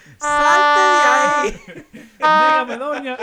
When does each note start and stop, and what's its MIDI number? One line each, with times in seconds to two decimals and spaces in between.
0.24 1.44 62
2.23 2.60 63